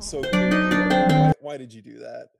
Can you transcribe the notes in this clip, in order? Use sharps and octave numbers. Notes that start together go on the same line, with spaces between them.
C5
F#3 D4 D5
D#4 D#5
D4 D5
C4 C5
F#3
D#3 C4 C5